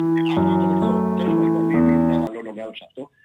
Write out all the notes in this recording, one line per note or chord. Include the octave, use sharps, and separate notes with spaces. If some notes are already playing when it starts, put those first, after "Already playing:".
Already playing: E3
F#2
A3
E3
E2